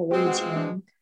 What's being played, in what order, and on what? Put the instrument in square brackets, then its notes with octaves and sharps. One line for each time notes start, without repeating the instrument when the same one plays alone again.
[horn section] B2 G#3 C4 [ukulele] G4
[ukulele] F#4
F4
D4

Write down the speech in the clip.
我以前